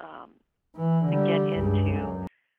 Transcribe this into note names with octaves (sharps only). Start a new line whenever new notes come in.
E3
D3 G3
C#2 G2
F#2